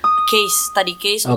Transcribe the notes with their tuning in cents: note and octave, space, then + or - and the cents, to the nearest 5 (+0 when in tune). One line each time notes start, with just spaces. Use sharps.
D#6 -5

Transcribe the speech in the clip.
case study case Oke.